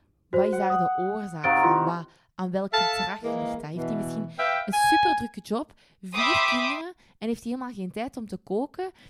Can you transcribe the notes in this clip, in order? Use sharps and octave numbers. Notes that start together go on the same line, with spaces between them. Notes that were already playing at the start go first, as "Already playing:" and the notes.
F#4 C5
F#5
D#6
C3 D#3 F#4 F5 A6 D7
E4 F4 C6
A4 E5 F5 A5
E3 G#3 A#3
B2 E3
B4 E5 F5 G5
G#5
E5 G5 B5 C6 D6 D#6